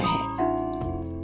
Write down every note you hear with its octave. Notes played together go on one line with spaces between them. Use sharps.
A#5 B5 D#6
D4 D#4 F4 E5 F#5 C6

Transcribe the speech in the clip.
है